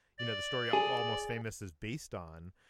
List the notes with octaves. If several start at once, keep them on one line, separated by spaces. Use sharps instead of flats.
D5
G#4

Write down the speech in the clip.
you know the story of Almost Famous is based on,